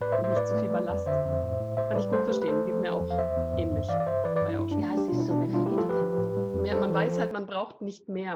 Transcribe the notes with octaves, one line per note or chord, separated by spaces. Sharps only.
A2 B4 D5
C5 E5
A2
C5 E5
A2 B4 D5
A3
G3
F2
D3 C5 E5
F2
A2
A2
A2 C5 E5
G3 B4 D5
A3 A4 C5
A3 G4 B4
B4
A3 A4 C5
F3
F3
E2
F5
E2 C5 E5
E2
G2
G2
E3 D5 F5
D5
G2 C5 E5
E3 B4 D5
B4 D5
G2
E4
G2 E4
D4
A3
D4
G3 G4
B2 F4
E4
B2 D4
E4
G3
D4 F4
A3 E4 G4
F3 F4 A4
G4 B4
F3
A2
G3
F2
G3 A4 C5
E3
F3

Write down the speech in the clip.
und nicht zu viel Ballast. Kann ich gut verstehen, geht mir auch ähnlich. War ja auch schon. Ja, es ist so befriedigend. Mehr, man weiß halt, man braucht nicht mehr.